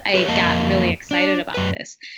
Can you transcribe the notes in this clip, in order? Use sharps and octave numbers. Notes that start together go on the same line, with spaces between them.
G4 B4 C#5
F2 A#3 D#5 F5 A5
D4
F#2 B4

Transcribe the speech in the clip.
I got really excited about this